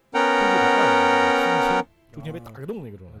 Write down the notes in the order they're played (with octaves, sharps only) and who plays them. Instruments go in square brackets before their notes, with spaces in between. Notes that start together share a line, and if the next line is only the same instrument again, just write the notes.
[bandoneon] B3 C#4 A#4 F#5 G5 A#5